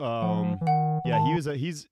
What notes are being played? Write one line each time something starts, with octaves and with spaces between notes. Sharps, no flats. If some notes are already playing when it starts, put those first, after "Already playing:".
F3 F#5
E3
D#3 F#5
E3
D#3 A5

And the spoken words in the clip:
Um, yeah, he was a he's.